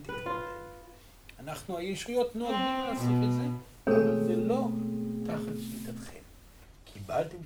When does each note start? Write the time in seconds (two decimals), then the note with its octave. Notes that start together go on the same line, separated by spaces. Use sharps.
0.09 B4
0.26 F4
2.46 C4
2.96 B2
3.87 B2 G#3 A3 C4 G#4 A4 C#5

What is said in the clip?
תתמודד. אנחנו הישויות נוהגים לעשות את זה, אבל זה לא תחת שליטתכם. קיבלתם